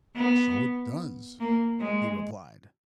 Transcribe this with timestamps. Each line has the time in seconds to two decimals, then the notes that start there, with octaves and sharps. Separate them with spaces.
0.16 B3
1.40 A#3
1.80 G#3